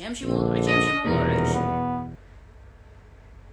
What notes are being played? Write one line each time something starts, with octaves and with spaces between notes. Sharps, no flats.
A#1 D3
D#5
D#1 E2 B2 A#4
B3